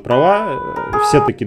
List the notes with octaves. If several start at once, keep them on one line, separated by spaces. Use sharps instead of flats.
B4
A#4
G#4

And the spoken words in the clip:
права, э, все такие